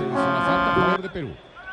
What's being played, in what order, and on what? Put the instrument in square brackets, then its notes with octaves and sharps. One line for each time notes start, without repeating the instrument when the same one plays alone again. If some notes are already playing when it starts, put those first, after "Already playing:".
Already playing: [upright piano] A2 F#4
[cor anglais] F3 [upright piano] C#4
[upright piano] C#4
F#3